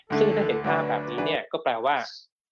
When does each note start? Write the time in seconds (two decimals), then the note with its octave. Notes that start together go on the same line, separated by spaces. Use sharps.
0.10 D2 D3 A3 A4
0.64 D2 D3 F#3 D4 F#4 B4
1.18 E3 D4 B4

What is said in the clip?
ซึ่งถ้าเห็นภาพแบบนี้เนี่ยก็แปลว่า